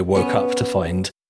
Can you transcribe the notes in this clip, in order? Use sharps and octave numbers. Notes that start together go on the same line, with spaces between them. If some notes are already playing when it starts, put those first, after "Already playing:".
B3 C#4